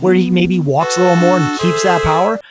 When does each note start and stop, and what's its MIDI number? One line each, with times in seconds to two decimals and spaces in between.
0.03 0.63 59
0.81 1.58 66
0.81 1.58 69
0.81 1.06 71
1.18 1.56 62
1.59 2.33 68
1.59 2.19 69
1.59 2.33 72
1.59 2.33 76
2.22 2.38 74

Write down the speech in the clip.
where he maybe walks a little more and keeps that power.